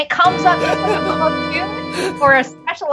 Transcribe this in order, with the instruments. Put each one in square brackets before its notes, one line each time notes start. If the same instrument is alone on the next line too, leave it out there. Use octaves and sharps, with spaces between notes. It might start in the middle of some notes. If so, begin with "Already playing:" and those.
[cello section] F2 [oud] D#3 [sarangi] B4 [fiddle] D5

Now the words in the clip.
it comes up just like a cartoon or a special